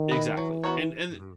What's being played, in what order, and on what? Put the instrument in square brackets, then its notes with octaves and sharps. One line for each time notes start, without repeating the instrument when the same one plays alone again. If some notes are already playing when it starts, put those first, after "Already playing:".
Already playing: [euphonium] D#3
[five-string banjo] E4 B4 D#5
[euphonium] E3 [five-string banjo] F#3
[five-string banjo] B3 F#4 A#4 C#5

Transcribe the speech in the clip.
Exactly. And and Mhm.